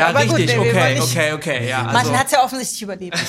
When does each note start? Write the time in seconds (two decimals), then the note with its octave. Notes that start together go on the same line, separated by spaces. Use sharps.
0.13 A#2
0.23 B2
1.55 A#2
1.75 A#2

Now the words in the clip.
Ja, aber richtig, gut, okay, okay, okay, ja. Also, Martin hat es ja offensichtlich überlebt.